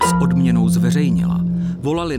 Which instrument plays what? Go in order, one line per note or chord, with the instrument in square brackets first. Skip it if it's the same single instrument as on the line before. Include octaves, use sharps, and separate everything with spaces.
[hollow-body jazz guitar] F3 A#4 B5